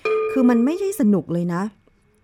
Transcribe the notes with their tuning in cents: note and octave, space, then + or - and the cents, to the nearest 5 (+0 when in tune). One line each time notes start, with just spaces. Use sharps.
A4 -15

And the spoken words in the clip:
คือมันไม่ใช่สนุกเลยนะ